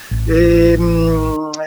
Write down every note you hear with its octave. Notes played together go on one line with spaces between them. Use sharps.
A1